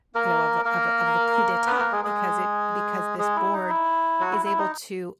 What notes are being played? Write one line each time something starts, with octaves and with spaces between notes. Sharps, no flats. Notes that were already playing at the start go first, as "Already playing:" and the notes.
A#3 A#4
A#3 A#4
B3 B4
A#3 A#4
G#3 G#4
G#3 G#4
G#3 G#4
E4
D#4
E4
F#3 F#4
E4
E4
D#4